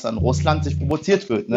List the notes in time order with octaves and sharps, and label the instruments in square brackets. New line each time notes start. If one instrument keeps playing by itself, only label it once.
[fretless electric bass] F2 D3